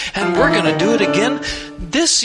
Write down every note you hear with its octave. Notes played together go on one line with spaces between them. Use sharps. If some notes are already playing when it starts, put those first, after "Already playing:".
F3 F4
E3 E4
D#4
E3 E4
D#3 D#4
D4
C#4
D3 D4